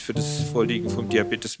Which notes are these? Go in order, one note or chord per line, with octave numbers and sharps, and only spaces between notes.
D3
D3
F3
G2
F4